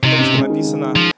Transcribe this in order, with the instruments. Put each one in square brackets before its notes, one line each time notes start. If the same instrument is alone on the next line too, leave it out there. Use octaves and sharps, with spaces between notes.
[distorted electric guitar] C3 [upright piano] D#4
[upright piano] D#4
C#4
G#3
D#3
C#3
[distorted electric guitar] F3